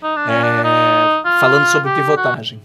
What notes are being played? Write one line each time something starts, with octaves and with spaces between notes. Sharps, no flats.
D#4
D4
C#4
D4
D#4
F4
G4
F#4